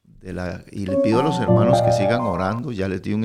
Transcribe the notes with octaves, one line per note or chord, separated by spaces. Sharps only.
C4 C#4 C#5
F3 F#5 A5
A#2 F#3 F4 D5
D5 D#5 F5 G5 G#5
A#5 C6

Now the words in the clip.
de la, y le pido a los hermanos que sigan orando, ya les di un